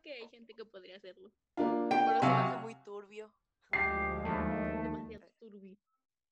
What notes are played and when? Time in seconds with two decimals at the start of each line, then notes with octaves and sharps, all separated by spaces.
1.57 A#3 D4 F4
1.91 G5
2.22 C3 F#3 F5 F#5 G#5
3.73 D2 F3 G#3 G4 C7
4.24 D#2 A3